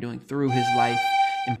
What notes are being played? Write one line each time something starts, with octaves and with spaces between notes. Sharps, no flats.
G5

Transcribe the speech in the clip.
doing through his life. And